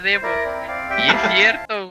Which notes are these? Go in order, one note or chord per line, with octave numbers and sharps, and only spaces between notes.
C5
E4 A#4 D5
C4
C4 D5 F5
G4 E5 G5
E4 F5 A5
C4